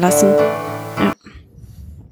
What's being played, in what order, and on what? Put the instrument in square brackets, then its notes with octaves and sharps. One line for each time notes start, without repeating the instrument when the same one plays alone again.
[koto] A2 [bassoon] D3
[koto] E3 A3 D4
A2
E3 A3 D4